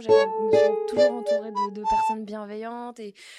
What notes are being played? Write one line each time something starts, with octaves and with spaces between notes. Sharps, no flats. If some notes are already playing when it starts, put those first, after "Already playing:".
A4 C#5
G#4 D5
G#4 D5
D5
B5
A5